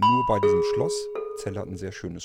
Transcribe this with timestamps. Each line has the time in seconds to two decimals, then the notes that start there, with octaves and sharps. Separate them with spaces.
0.02 B5
0.43 G#4
1.15 A4